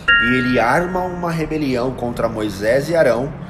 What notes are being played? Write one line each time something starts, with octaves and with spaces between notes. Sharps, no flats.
F6 G#6 A#6 F7